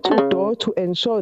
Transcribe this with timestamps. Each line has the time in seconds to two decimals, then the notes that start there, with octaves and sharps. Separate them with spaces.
0.05 F#3
0.11 A3
0.18 C#3